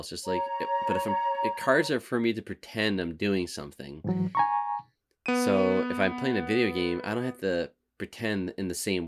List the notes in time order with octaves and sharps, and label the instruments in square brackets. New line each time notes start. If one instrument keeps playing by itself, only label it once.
[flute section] C#5 A#5
[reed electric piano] G#2 E3 F#3
G#5 A#5 C#6
[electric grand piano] B3 D#7